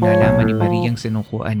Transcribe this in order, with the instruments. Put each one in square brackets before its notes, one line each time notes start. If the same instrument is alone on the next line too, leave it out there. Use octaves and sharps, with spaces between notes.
[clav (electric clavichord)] F3 [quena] C#5
[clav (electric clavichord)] B1
A2
F3